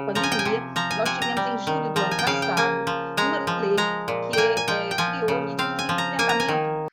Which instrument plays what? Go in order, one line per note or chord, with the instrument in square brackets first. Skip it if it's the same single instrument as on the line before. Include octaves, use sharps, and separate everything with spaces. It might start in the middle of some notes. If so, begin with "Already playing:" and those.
Already playing: [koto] C#3
F3 A#5
G#5
G5
G#5
C3
F3 A#5
G#5
C3 G#5
A#5
G3
D#3
F3 A#5
G#5
G5
C#3 F5
G5
A#3 G#5
F3
G#3 A#5
F3
G#3 A#5
A#2
A#3 G5 G#5
G#5
F3 G5
G5
F3 G#5
C#3
C4 F5
G#5
F3
A#5
A#3 G#5
A#5
G#5
D#3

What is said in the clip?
pandemia, nós tivemos, em julho do ano passado, uma lei que é, criou medidas de enfrentamento